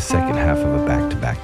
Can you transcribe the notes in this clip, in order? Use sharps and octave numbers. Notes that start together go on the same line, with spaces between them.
C4
D4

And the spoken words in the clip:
second half of a back to back,